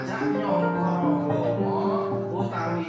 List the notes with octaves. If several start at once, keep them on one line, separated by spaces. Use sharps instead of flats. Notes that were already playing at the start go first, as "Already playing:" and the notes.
Already playing: C3
D3 G#4
C5
F3 D5
A#4
F3 C5
D3 C5
A#2 D#5
D5
G3 G4
G3
A#2
A#2
F3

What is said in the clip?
ajak nyongko rogowo utawi